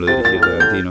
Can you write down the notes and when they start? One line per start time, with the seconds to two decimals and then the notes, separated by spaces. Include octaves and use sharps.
0.07 C3 A6
0.21 A#2 A6
0.34 A2
0.43 A#2 F6
0.56 G2
0.60 A2 G6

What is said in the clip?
lo dirigió Tarantino